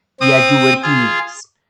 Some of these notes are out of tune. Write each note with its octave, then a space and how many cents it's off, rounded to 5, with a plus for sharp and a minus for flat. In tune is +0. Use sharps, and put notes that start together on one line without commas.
C4 +10 D#6 -25
F4 -10 G#4 +0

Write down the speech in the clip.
y a Juber Quiñones.